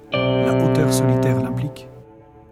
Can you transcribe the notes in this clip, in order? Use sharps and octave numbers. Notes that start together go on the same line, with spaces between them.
B1 C3 C5 D5